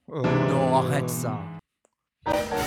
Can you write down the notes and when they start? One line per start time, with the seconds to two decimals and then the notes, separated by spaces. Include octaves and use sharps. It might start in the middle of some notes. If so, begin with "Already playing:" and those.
0.24 G#2 E3 G#3 D4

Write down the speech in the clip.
Non, arrête euh, ça.